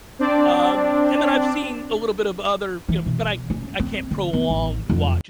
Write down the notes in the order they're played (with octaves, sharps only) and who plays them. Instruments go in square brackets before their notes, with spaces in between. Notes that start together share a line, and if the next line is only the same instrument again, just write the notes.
[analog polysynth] C4 D4 D5
[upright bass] E3
B2
C#4
C4
D3
B3
A1
F2